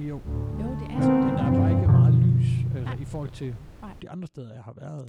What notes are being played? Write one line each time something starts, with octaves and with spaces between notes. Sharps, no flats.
D2 A2
A3
D#3 A3 B3 C4
F1 G2 E3 F#3 C4
F#2 B2 D3 F3